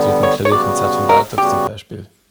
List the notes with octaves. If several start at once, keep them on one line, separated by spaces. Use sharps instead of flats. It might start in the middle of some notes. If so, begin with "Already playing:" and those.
Already playing: D3 G3 B3
C#5
C#5
C#3 G3 B3 F#4 D5
A#4
C#3 G3 B3 F#4 G4